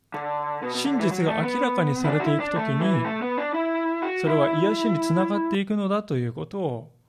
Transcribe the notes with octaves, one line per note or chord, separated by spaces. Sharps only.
D3
B2
B2
D3
E3
F#3
A3
B3
E4
D4
F#4
E4
D4
A3
E3
A3
B3
D4
E4
F#4
E4